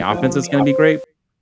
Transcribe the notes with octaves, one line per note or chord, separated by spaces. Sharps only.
F3
C5